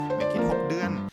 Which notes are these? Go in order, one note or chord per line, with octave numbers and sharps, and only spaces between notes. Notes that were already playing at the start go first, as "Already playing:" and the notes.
Already playing: D3 A5
C5
D5
F3 A#3
C5
G2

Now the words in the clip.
ไม่คิด 6 เดือน